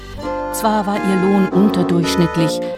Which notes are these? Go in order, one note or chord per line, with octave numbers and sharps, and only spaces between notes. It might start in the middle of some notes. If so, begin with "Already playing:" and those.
D4 F4 C5
D#2 F4 F5 G#5
F#2 A3 B3 C4
A4 B4 D#5
A#1 F3